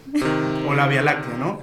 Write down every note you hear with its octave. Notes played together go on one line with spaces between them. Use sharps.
C3 D#3